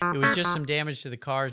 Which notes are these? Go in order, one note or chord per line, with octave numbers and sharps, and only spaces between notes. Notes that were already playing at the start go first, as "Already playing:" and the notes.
F3
A3 C#4
F3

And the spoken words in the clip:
It was just some damage to the cars.